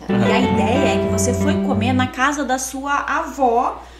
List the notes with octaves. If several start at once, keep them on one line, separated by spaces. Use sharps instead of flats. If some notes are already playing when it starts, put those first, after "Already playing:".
G3 F#4 A4
G4 B4
F#2 F#4 A4
G3 E4 G4
F#2
G3
G2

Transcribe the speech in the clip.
Aham. E a ideia é que você foi comer na casa da sua avó